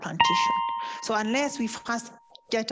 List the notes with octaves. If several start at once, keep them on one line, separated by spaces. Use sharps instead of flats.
A#5 C6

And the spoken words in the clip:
plantation. So unless we first get